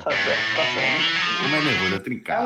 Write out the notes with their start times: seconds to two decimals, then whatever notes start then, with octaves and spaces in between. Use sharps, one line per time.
0.12 G2
0.28 G#2
0.34 A2
0.56 B2
0.78 C3
0.89 D#3
1.00 E3
1.15 F#3
1.21 F3
1.44 F#3
1.57 F3
1.66 F#3
1.79 F#3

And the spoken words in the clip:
tá certo, tá certo. O homem é nervoso, é trincado.